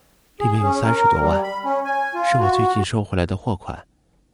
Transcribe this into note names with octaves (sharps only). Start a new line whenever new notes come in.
G#4
C#4
A#4
G3
B5
C#4
G#5
F4
F#4